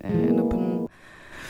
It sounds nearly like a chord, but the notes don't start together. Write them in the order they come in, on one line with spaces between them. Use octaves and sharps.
G#3 E3 A#3 B3